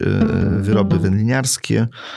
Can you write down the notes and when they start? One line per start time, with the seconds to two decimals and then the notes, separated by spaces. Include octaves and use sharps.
0.21 A3
0.41 G2
0.72 G3
0.90 E3